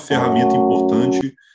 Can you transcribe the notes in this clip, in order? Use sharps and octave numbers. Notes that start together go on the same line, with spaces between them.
F#2 F#3 A3 F#4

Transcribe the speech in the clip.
ferramenta importante